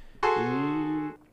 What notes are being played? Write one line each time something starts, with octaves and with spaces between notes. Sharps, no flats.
F#4 G#4 A4 G#5 A5 C6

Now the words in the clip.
E